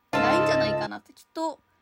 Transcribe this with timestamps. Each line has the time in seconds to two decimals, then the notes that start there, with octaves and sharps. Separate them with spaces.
0.13 C#2 G#2 F4 A4 D#5 A5